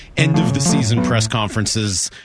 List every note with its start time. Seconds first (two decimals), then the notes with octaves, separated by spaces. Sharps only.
0.18 C#3
0.34 F3 A3
0.50 C#3
0.66 F3 A3
0.81 A2
0.97 F#3 B3
1.12 A2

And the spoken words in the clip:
end of the season press conferences,